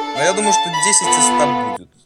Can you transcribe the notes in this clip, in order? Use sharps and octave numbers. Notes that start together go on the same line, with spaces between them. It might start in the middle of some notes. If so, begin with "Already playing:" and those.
Already playing: D4 A4
F5
A5
B5
B3 F4 A4 B5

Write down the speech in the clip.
Но я думаю, что 10 из 100 будет.